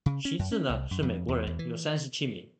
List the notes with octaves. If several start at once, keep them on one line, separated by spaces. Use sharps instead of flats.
C#3
C#4
F#2
C#4
C2
F#2
F2
E2
E2
E3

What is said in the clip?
其次呢是美国人，有三十七名。